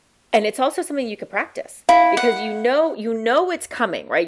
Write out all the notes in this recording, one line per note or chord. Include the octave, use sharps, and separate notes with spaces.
E4 F5
F#5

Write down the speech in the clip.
and it's also something you could practice because you know you know it's coming right?